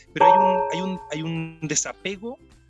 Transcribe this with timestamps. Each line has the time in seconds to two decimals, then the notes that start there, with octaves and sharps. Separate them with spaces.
0.20 G#4 C#5 A5 A#5